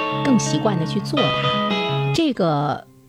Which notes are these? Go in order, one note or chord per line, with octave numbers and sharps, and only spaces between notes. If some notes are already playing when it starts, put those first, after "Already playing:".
Already playing: D#4 A4 C#5
C#2
C#2
D#4
C#2
C#2
C#2
C#3 B4 D#5
C#2
B4 D#5
G#3
E4 G#4
C#3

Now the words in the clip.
更习惯的去做它。嗯，这个